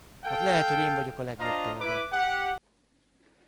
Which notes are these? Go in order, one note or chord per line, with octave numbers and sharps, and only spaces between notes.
A4 F5 G5
D4 F4 C5 D#5 F5 A#5
E4 B4 D6
G4 F#5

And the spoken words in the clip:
Hát lehet, hogy én vagyok a legjobb példa.